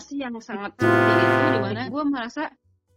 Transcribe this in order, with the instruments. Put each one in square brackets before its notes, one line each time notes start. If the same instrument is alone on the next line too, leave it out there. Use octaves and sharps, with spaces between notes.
[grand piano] A2 F#4 [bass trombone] C3 [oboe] B3 [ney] F4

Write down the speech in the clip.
narasi yang sangat seperti itu di mana gue merasa